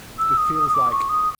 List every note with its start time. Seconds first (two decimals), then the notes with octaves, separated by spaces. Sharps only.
0.19 E6
0.37 D#6
0.55 D#6
0.69 D#6
0.74 D6
0.92 C#6
1.09 D#6